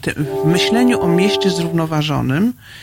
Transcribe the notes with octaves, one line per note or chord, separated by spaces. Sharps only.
D4 E4 G4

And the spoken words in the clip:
w myśleniu o mieście zrównoważonym